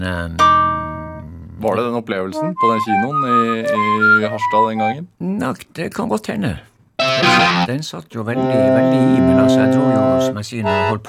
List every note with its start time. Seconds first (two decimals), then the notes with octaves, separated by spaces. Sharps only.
0.39 D#4 D6
2.31 D#4
2.58 C6
2.86 G5
3.12 D#6
3.61 D5
3.76 C6
4.01 F6
4.22 D#5
4.39 B5
4.76 G5
7.00 C4 E5
7.23 F#3 B3 F4 G5 D#6
7.39 F2
8.32 C3 C4
10.65 G#4 B4 E5 A5 A#5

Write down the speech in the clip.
um, Var det den opplevelsen på den kinoen i, i Harstad den gangen? Nok, det kan godt hende. For den, set, den, satt jo veldig, veldig i. Men altså, jeg dro jo, som jeg sier, når jeg holdt